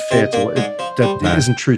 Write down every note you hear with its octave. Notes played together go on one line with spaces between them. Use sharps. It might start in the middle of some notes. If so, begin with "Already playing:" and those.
Already playing: D#5
C3 C4
A#2 A#3 D5
G#2 G#3
F3 C5
G3
G#2 G#3 G5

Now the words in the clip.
fair to what it, that No. not true